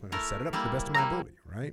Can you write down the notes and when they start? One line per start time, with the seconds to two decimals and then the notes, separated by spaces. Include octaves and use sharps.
0.12 A3 E4 A#4
0.53 G3 A#3 E4
0.95 G3 A#3 E4 A#5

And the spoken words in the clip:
And I set it up to the best of my ability, right?